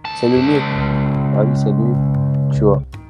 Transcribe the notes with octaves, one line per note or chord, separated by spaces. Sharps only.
C#2 A5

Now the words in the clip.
C'est le mieux. Ah oui, c'est le mieux, tu vois.